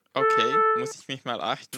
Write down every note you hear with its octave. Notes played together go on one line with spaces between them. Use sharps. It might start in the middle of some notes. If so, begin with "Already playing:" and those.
A4
A4